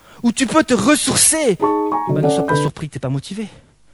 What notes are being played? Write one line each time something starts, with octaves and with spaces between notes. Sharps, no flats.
D#4 G#4 A5 C#6
G#5 A#5 C#6
D3 F#3
C#4 A4 D5 F#5
D3 A4 B4 B5 G6